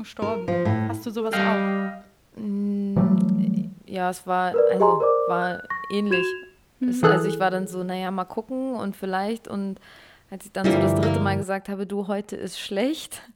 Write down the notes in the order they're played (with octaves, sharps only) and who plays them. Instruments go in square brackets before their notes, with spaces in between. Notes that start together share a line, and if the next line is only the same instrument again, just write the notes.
[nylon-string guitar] A#4
F3
A2
[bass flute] A4
[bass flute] G3 [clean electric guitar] D#5 F5 G5
[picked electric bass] E3 F#3 G3 A3
[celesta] A#4 B4 D5
G4 G#4 D#5 G#5 A#5 C6
A#4 C5 D5 D6
F#6
C#6 A#6
F#4 G#6 E7 F7
[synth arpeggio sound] E3 G#4 A4 F#6
[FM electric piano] G2 D3 F3 [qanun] E3 G3 A#3
[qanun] A#3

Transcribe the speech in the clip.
gestorben. Hast du sowas auch? Mm, ja, es war, also war ähnlich. Mhm. Es, also ich war dann so, naja, mal gucken und vielleicht und als ich dann so das dritte Mal gesagt habe, du, heute ist schlecht.